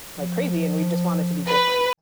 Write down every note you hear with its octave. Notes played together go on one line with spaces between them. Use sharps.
F3
B4